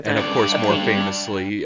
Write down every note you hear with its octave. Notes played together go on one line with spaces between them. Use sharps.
G2 D5